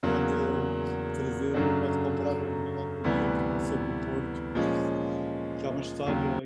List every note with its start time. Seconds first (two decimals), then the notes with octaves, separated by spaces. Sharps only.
0.03 E2 C#3 F#3 A#3
1.54 F#2 C#3 F#3 A3 D4
3.04 D2 C3 E3 G3 B3
4.55 A#2 F3 G#3 C#4
6.06 D#2 C#3 F#3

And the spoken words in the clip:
pode trazer, pode comprar o Melancolia, porque é sobre o Porto, que há uma história